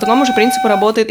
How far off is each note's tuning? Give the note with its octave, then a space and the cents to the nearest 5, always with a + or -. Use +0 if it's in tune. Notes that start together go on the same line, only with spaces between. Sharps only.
G5 -45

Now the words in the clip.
такому же принципу работает